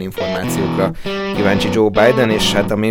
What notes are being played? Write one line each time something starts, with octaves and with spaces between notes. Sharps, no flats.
A#4 E5
B2 E3
G3
F#2 B3
A3
G#2 F#3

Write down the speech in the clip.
információkra kíváncsi Joe Biden, és hát ami